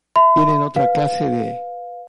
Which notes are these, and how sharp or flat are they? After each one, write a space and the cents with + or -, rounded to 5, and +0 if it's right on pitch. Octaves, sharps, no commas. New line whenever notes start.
E5 +0 B5 +45
B4 +0 F5 +10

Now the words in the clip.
tienen otra clase de,